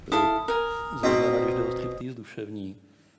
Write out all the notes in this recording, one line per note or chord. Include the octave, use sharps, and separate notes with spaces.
E4 A4 F5 D#6
A#4 G#5
B2 C4